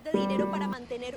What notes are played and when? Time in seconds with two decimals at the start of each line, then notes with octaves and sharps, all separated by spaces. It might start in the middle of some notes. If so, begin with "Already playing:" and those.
0.14 G3
0.39 G3